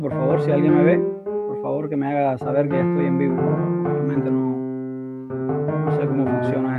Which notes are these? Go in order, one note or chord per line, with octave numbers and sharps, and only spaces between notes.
D#3
D3
F3
F3
G3
G#3
D3
F3
F3
C3
D3
D#3
F3
D3
C3
C3
D3
D#3
D3
C3
B2
C3